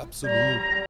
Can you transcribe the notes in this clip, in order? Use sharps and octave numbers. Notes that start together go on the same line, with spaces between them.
G3 D5 A#5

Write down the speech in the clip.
absolut.